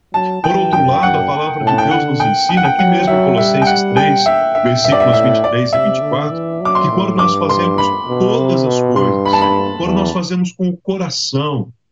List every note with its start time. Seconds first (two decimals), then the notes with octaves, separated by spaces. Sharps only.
0.14 F#3 A5
0.43 E3 G5
0.73 F#2 G5
1.02 F#2 F#5
1.61 A2
1.67 A5
1.78 G5
1.90 D3 F#5
2.20 G5
2.49 G5
2.57 F#5
2.65 G5
2.79 F#3 F#5
3.07 F#3 E5
3.37 G3 E5
3.62 G5
3.67 F#5
3.97 G5
4.26 E5
4.55 E5
4.84 G2 E5
4.92 D5
5.00 E5
5.13 A2 E5
5.44 D5
5.73 C3 E5
6.02 D3
6.31 E3
6.61 F#3 D6
6.75 C6
6.90 A2
7.19 G2 D6
7.49 C6
7.78 B5
8.08 B2
8.37 C3
8.67 B2
8.96 G2 C6
9.26 B5
9.33 A5
9.41 B5
9.84 E2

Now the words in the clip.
Por outro lado, a palavra de Deus nos ensina, aqui mesmo em Colossenses 3, versículos 23 e 24, que quando nós fazemos todas as coisas, quando nós fazemos com o coração,